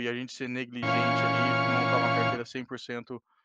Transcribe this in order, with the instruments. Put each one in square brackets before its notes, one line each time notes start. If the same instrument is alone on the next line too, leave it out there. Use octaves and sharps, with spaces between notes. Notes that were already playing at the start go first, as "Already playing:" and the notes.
[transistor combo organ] A#2 E3 C#4 F5 C#6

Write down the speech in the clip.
E a gente ser negligente ali, montar uma carteira 100%